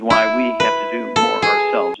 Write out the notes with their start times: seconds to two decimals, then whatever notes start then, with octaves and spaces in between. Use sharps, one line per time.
0.10 E4
0.60 B4
1.16 A4
1.42 G#4